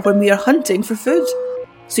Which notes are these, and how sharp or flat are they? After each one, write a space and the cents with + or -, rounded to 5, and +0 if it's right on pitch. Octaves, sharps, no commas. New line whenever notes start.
D#5 -45
B4 +25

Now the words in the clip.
when we are hunting for food. So